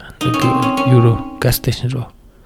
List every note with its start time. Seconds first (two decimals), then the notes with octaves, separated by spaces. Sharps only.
0.21 D#4
0.34 C#4
0.41 C4
0.62 C#4
0.77 C#4